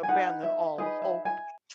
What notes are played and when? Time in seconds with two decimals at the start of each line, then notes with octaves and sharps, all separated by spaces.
0.03 G#5
0.08 D#4 G#4 B4 F#5
0.43 E5
0.78 D#4 G#4 B4 D#5
1.02 E5
1.25 G#5